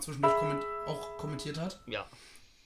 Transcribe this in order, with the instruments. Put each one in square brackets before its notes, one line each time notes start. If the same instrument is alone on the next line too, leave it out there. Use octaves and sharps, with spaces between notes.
[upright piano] G#4 E5 B5 E6